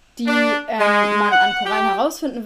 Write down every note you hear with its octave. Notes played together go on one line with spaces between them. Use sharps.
D4
G#3
F#5
G4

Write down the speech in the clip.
die ähm, man an Korallen herausfinden